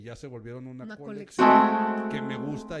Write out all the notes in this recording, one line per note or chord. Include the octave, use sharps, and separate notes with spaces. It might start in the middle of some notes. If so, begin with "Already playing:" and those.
G#3 A3 C4 F#4